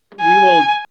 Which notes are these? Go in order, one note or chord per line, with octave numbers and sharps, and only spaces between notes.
G#5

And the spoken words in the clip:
we will